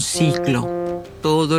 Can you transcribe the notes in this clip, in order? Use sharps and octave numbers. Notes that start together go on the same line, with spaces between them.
F3
F3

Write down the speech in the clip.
ciclo todo